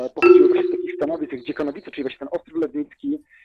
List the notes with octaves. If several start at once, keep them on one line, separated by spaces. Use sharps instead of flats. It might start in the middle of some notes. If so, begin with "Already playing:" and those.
F4 F#4